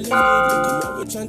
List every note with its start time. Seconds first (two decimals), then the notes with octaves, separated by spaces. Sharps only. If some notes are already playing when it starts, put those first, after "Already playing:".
0.11 C5 G5 C6 D#6 F6 F#6